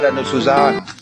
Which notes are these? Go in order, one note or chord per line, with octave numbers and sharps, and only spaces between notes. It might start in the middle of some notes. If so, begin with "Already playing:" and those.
Already playing: A4
G2
G2
E3
A3 G4